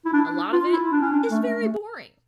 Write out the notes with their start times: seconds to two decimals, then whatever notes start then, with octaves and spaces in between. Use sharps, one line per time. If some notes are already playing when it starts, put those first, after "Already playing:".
0.05 E4
0.13 D4
0.53 F4
0.73 E4
0.92 D4
1.02 C#4
1.12 D4
1.31 A3
1.61 A3